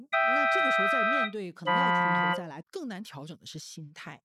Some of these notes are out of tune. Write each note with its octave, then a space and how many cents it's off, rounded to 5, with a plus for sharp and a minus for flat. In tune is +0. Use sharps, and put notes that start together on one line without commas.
E5 +0 G5 +0 D#6 +0
F3 +20 B5 +0